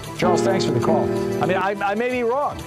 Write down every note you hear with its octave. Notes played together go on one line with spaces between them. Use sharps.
A#2 G3 F4 G#4
A#2 G3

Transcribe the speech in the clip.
Charles, thanks for the call. I mean, I, I may be wrong.